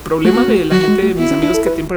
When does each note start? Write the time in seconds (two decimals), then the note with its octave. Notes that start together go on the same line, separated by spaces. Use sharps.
0.25 A3 F#4
0.36 B3
0.48 A3
0.71 F#3 F#4
0.88 G#3
1.02 A3
1.19 B3 E4
1.31 C#4
1.43 D4
1.54 A4
1.67 B4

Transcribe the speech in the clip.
problema de la gente, mis amigos que tienen, por